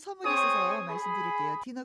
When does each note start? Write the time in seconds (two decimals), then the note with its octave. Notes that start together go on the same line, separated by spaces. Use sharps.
0.24 C4 G#4 C#5 D#6
0.89 G#4 B5